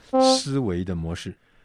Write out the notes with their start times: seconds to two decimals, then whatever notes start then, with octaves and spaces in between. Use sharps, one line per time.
0.14 C4